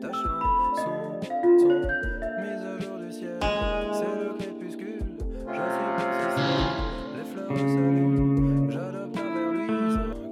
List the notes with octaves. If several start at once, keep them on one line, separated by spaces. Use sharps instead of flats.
E6
B5
D#5
F5
F4
C#5
G6
E5
G#3
C3 C#4 F4
C#3 E3
C#3
E4
A3